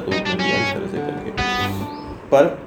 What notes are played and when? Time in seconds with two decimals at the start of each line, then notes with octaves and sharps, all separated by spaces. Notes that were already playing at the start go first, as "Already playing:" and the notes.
0.11 G3 D#4
0.25 D4
0.33 G3
0.39 C#4
0.54 G2
0.75 G3
0.96 D3
1.17 G3
1.38 G3 B3
1.59 G2
1.81 D4